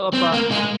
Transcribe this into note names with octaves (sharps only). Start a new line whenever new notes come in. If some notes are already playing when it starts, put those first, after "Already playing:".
C4
A#3
G#3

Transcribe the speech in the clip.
Opa,